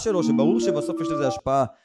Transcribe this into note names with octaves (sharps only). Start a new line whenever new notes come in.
D#4
A#3
F4
D5
E4
D6
D5
G5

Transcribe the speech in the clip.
שלו, שברור שבסוף יש לזה השפעה